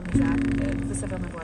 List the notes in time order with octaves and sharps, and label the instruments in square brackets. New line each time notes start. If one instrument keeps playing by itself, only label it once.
[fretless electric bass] G1 A#2 C#4